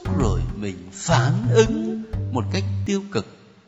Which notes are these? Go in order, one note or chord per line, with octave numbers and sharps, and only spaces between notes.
F#2
E1
G3
B2
A#2
A3
G2